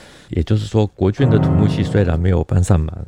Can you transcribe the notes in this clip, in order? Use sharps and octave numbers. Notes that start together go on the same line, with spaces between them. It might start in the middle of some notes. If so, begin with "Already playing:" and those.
F2 A2 C3 D#3 F#3